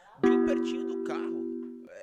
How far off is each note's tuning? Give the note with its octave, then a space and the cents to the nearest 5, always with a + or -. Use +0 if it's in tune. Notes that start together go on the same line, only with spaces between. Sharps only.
B3 +0 E4 +35 G4 -25